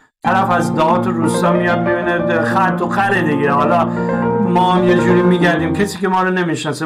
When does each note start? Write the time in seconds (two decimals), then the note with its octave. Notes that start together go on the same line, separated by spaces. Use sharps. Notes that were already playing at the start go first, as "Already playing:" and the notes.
0.25 A#2 G5
0.41 A#2
0.57 F3
0.74 F3
0.90 A#2
1.05 A#2
1.22 F3 A#4
1.34 F3 C5
1.44 D5
1.54 A#2 D#5
1.70 A#2 F5
1.86 F3 D5
2.02 F3 D#5
2.18 A#2 D5
2.35 A#2
2.51 F3
2.67 F3
2.84 A#2
2.99 A#2
3.15 F3
3.32 F3
3.48 A#2 C5
3.59 D#5
3.64 A#2 D5
3.81 F3
3.96 F3 A#4
4.09 A#2 C5
4.22 A#4
4.28 A#2
4.45 F3
4.61 F3
4.76 A#2 D5
4.89 A#2 C5
4.99 A#4
5.09 F3 C5
5.25 F3
5.41 D#3
5.58 F2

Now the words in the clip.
طرف از دهات روستا میاد می‌بینه خر تو خره دیگه. حالا ما هم یه جوری میگردیم کسی که ما رو نمی‌شناسه.